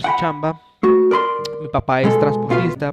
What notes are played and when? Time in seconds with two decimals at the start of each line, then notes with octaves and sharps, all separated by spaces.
0.04 F#5 G5 B5
0.83 A3 F#4
1.11 A#4 D5 B5 C6
2.03 B2 G#3 A4
2.49 C#2 B2 F4 B4 F5